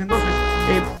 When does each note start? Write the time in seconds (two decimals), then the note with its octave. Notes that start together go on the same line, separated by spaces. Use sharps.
0.11 B1 G#4